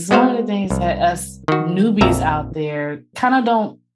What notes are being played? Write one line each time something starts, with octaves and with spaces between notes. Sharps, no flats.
G#3 B3 F#4 C5 F5
C2
D#3 F#4
A#1 F2 E5 A#5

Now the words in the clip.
It's one of the things that us newbies out there kind of don't